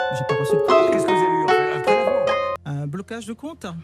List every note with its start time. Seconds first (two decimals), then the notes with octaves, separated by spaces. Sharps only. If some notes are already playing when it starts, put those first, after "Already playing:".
Already playing: C5 C#5 F#5 A5
0.29 A4 C#5
0.49 G#4
0.68 F#4 E5 C6 D#6
0.80 F#4
0.88 E4
1.08 D#4 F#4
1.48 F#4 A4
1.87 G#4 C5
2.07 C#5
2.27 C5 D#5 G#5 C6